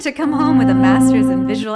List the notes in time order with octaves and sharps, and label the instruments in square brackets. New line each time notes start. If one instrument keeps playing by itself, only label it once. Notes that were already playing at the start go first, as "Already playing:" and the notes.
[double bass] A#1 C4